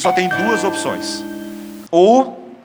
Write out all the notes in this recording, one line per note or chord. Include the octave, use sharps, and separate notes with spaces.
F#5
G#2 D4 E4 G6